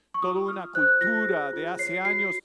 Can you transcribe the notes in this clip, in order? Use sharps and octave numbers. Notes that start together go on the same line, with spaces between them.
C#6
F4 D#6
F4 F6
C5 F#6
F4 A#6
G#4
F4
C#5 C7
F#4 C7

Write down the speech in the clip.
toda una cultura de hace años